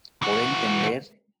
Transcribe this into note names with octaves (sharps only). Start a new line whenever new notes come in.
E3 F#4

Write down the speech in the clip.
poder entender